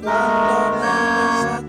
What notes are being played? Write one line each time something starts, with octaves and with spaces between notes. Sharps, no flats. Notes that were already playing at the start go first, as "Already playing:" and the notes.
G#3 A3 A#4
F#2 A#3 C#5 G6